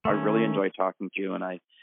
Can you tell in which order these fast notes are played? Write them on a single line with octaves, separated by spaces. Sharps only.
A3 D#3 C#4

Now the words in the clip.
I, I really enjoyed talking to you, and I